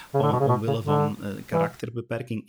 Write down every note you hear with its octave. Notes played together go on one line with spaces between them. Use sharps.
C#3
D3
B2
C#3
B2
C#3
D3
E3